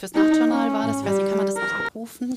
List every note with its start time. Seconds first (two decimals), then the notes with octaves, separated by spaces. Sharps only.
0.15 D#4
0.50 C#4
1.04 G3
1.57 A#4